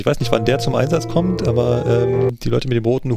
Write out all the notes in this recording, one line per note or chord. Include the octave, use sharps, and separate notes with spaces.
A#2
F3
E4
D2
E2
G#5
G4
D5
A1